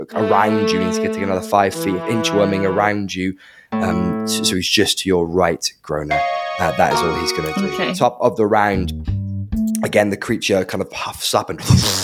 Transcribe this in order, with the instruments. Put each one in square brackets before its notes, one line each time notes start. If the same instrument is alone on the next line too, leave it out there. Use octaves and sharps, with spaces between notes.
[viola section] A3
E3
[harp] A2
E4
[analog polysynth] C#5 D#5 C#6 [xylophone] F5
[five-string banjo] A#3 A#4 [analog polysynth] F#4 C#6 D#6
[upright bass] D#2
G2
A3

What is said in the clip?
around you. He needs to get to another five feet of inchworming around you. Um, so so he's just to your right, Grona. Uh, that is all he's going to do. Okay. Top of the round, again, the creature kind of puffs up and